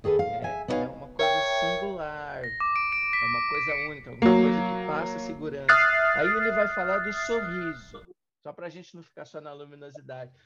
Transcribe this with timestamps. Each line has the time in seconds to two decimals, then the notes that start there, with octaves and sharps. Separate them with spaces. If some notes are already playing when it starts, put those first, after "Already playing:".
0.04 D#2 G#4 A4 B4
0.19 F5
0.42 E5 G#5
0.68 B3 D#4 B4 C#5 F5 G#5
1.19 A#4 C#5 E5 G5
2.44 A#6
2.60 D6
2.76 D7
2.92 D7
3.13 B6
3.55 D7
3.69 C#7
4.22 F#3 A#3
5.69 E5 D#6 F6 F#6 A6 C7